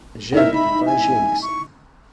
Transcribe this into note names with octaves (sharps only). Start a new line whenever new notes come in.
D#4 E4 A#4 E5
B5
G#5
C#6